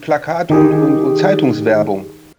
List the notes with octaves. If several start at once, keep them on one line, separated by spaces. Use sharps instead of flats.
D#3 G4 G#4